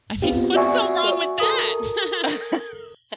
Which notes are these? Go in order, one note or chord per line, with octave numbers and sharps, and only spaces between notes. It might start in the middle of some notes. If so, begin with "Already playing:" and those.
B3 C4 F4 G4
F#4 D5 E5 G#5 C#6
A4 A#4 D#6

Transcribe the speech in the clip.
I mean, what's so wrong So- with that?